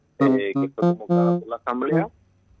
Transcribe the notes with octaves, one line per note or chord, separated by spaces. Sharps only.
C#3
C3
C#3
F3
F3
E3